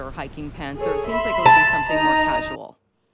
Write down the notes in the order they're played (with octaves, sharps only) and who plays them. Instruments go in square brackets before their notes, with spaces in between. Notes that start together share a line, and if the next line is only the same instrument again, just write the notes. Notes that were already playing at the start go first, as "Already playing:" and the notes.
[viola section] G#4 A4 C#5
E5 B5 C6
[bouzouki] A5
[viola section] D#4 D#5 A#5